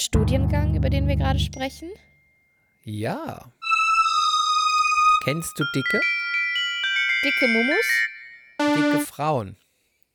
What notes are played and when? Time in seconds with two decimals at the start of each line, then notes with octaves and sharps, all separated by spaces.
0.14 D2 G2 A#2 D#3
3.61 E6
4.01 D#6
5.61 F6
5.86 B6
6.02 D7
6.34 D7
6.56 F#7
6.84 G6
6.96 C#7
7.09 C7
7.24 D7
7.41 C#7
7.71 A6
7.89 A#6
8.59 D4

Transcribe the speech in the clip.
Studiengang, über den wir gerade sprechen? Ja. Kennst du dicke? Dicke Mumus? Dicke Frauen.